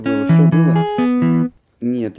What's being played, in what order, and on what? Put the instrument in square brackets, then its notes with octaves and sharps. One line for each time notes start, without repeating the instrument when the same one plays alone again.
[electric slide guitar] C#4
E3
E3
G#4
B3
E3